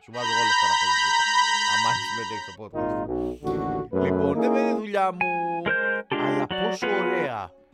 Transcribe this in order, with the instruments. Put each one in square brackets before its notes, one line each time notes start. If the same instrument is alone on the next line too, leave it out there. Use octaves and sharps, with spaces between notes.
[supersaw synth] A#5 B5 G6
[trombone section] G#1 A#2 D#3 D#4 F4
B1
A1 D#2 D3 F#4
F#2 A3 B4
A#3 C#4 D#4 E4 G#4
[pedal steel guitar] G#5
G#3 A#4 C5 G6
G#3 D4 F4 G4 A4
F#3 F#4 D5
F#3 B3 F4 G#4 B4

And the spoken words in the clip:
Σου βάζω εγώ λεφτά να παίζεις φρούτα. Αν μ' αρέσει συμμετέχεις στο podcast. Λοιπόν, δεν είναι δουλειά μου, αλλά πόσο ωραία